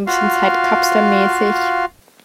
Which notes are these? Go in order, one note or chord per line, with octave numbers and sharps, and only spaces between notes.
F4 F#4 F5